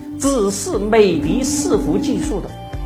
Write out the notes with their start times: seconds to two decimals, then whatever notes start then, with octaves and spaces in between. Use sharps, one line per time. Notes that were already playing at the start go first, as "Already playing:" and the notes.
Already playing: C4 D4
1.10 C#4
1.14 C4 D4
1.28 B3 C#4
1.43 C4 D4
1.57 C4 D4
1.86 C#4 D#4
2.16 C#4 D#4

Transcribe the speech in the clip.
只是美的伺服技术的